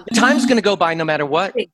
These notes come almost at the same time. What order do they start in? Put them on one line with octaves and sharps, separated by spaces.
A#3 B3 C#4